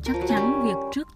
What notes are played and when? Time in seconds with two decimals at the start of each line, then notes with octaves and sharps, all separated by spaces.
0.06 A#4
0.14 F3
0.21 F#3
0.29 C#4
0.37 G3